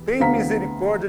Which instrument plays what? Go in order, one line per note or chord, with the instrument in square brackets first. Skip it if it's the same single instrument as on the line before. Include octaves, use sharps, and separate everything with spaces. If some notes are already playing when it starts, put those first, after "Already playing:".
[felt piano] D2 B3 C4 F5 A#5 B6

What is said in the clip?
tem misericórdia